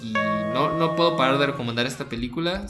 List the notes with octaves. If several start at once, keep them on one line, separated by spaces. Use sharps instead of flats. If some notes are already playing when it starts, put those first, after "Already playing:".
E3 C#5 D#5 C#6